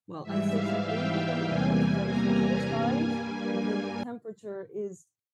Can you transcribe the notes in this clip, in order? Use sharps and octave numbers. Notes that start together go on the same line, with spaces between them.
G#2 E3 G3 E5
F5
G5
E2 C3 E3 G3 A#3 G#5
A#5
G2 G3 A#3 G#5